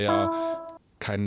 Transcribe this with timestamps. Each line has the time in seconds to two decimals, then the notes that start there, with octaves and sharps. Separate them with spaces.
0.08 E4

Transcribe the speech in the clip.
ja kein